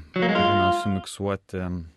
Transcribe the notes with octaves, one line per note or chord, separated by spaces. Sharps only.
F#3
A#3
G#3
F4